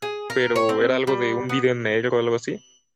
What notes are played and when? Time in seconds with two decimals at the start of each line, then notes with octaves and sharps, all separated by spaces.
0.02 G#4
0.30 A#4
0.56 C#5
0.69 C4
1.07 G3
1.49 B3